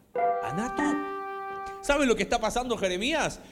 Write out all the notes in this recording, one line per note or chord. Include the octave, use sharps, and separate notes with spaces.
G4 B4 F5
D4 A#6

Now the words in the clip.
Anatot. ¿Saben lo que está pasando Jeremías?